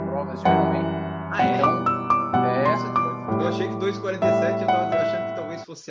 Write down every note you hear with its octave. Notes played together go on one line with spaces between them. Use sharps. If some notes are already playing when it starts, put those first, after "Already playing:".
Already playing: F#2 E3 G3
F#2 E3 G3 F#5
B2 G3 F#5
D6
E6
D6
B2 G3 F#5
C6
D6
A2 G3
A2 G3 E5
F#5
E5